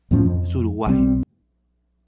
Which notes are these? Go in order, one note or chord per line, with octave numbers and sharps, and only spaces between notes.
E2 A2 F3 C#4
F2
B1 G3 C4